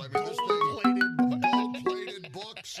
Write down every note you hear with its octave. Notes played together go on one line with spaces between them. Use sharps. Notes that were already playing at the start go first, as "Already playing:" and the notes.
G#4 F#5
B5
G#4
C#6
B3 E6
F#6
B3
G#5
B3 B5
F#4